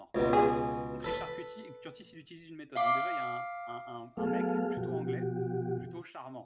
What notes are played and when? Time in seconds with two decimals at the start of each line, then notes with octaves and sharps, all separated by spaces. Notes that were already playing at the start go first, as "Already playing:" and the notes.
0.15 C#2 B2
0.33 G#4
1.04 A4 B4
2.76 E5 F5 D6
4.17 F#3 A3 B3 G#4 A4 F5
4.77 B2 F3 F#4 G4